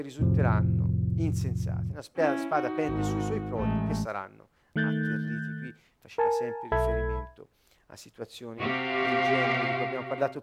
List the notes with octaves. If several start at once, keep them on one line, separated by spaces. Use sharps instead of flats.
B1 F2 A2 C3 F3
C#4 E4
D#4 F#4
G#1
A1 G#3 A3
D#3 A3 F#6 G6 A6
A#4 G#5 A5
B1 A4 E5 B5 G#6
C3 F#4 G4 F5